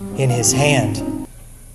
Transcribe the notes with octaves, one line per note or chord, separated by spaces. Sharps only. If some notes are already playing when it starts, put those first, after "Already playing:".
Already playing: G3
G#2
D#3 F5
G4
F2
F4
C3 D#4
C#2
C#4
C3 D#4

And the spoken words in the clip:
in his hand.